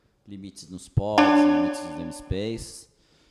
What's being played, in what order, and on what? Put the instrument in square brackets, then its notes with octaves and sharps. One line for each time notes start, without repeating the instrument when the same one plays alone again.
[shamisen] D4 C#5 D5